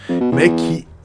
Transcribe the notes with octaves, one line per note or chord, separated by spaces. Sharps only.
F2
B2
E2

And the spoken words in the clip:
Mais qui